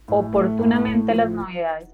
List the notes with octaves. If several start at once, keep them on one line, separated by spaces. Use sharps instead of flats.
A2
A3
A2
A2
F3